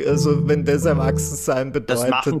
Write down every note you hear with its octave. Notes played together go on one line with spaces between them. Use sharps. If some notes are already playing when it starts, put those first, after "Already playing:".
F#2 C#3 E3 A4
F#2 E3
E2 D#3 F#3 B4
A4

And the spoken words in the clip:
Also wenn das Erwachsensein bedeutet, dann.